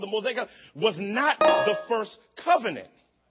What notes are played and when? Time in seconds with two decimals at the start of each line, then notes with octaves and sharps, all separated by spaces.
1.41 D#5
1.45 A#5
1.48 C#5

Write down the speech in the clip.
the Mosaic was not the first covenant.